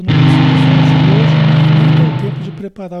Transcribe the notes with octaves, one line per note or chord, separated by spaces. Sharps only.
C3 D#3